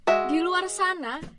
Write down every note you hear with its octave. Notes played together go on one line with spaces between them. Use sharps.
G#3 F#4 E5